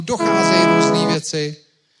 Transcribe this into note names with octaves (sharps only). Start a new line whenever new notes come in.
C#3 E3 G#3 B3 E4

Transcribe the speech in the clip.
docházejí různé věci.